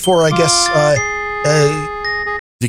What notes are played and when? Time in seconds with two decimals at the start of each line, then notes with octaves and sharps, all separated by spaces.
0.04 G7
0.31 F4 D6
0.66 A6
0.96 G#4 C7
2.05 A#6
2.26 G#4